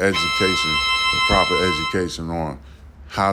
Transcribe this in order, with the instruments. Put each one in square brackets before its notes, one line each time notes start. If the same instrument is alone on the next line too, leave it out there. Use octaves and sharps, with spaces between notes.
[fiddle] C6 E6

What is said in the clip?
education, the proper education on how